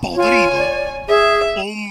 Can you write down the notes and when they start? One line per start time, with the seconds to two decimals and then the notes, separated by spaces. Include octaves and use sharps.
0.16 F4 C#5 G#5
0.58 D5
1.08 G#4 E5